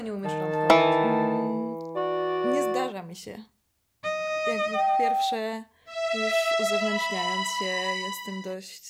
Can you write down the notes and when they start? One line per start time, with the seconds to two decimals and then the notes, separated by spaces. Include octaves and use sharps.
0.24 D#3 A5
0.70 E3
1.95 F#4 D5
4.04 D#5
4.75 G5
5.85 E5
6.77 B5